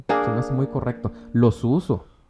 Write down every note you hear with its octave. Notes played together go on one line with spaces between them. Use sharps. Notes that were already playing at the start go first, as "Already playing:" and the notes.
A#3 D4 G#4 A#4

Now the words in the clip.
se me hace muy correcto. Los uso.